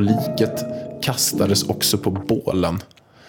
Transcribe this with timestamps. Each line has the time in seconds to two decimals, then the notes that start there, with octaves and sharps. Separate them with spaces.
0.07 E2 C#3 F3 A3 F5
0.18 E5
0.23 D#5
0.35 D#5
0.38 D5
0.54 D#5
0.70 D#5
1.32 G2 D3 F3 G#3